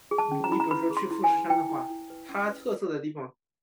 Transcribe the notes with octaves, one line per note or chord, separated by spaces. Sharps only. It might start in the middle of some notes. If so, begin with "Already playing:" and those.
G#4
A5
C#4
A#5
E4 B5
A#5
B4 B5
G#4
C6
E4
G#5
B4
E4 G5
E4
E4
B4
C#4
B4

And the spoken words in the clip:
你比如说去富士山的话，它特色的地方，